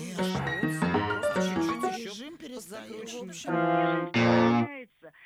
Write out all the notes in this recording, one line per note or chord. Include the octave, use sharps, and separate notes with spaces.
F#3
C#2
A#6
D#3
F2
G#2
F6
D5
F#3
E3
C#6
F#4
E3 F3 F5
F2 A#2